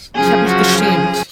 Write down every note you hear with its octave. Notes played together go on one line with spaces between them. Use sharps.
F#2 C#3 F3 G#4
F#4
G#4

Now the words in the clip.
ich habe mich geschämt.